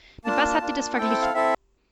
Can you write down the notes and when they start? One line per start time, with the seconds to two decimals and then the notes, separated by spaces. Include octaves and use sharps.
0.25 A#3 D4 F4 A5
0.61 A#3 D4 F4
0.98 C4 E4 A4 G5
1.10 G5
1.22 F5
1.34 C4 E4 A4 E5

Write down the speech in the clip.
Mit was habt ihr das verglichen?